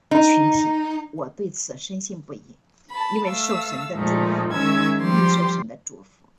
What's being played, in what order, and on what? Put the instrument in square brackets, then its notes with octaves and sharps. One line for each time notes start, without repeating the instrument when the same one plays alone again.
[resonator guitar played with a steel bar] D#4
[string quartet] A5 B5
A3 F5 E6
A#2 F3 G#3 A3 D#4
D#3 G#3 C#4 E5 E6 G#6
F3 G3 G4 C6